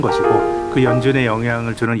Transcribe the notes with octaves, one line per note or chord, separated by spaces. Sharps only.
G4 A#4
F4 G#4
F4 G#4
D#4 G4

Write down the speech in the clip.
것이고 그 연준에 영향을 주는